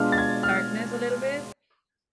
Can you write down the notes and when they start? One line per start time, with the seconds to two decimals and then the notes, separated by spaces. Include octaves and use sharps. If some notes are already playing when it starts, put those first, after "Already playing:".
Already playing: B2 G#3 D4 F4 F6
0.12 A6
0.18 G#6
0.43 F6